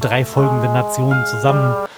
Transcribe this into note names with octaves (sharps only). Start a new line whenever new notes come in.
A3
G#3
F5
G3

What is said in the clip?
drei folgenden Nationen zusammen